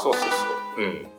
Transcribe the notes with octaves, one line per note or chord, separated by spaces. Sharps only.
B3
G4
B4